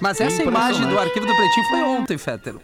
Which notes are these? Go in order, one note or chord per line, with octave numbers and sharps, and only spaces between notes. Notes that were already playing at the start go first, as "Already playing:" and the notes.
A4
B3 F6
B4
A#5
C4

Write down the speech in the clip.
Mas essa imagem do arquivo do pretinho foi ontem, Fetter.